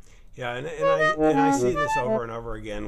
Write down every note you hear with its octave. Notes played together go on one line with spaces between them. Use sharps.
C#5
D#5
D#3
C#4
B2
D5
A5
A3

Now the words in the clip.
Yeah, and, and I and I see this over and over again.